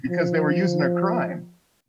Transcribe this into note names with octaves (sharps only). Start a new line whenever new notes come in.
F3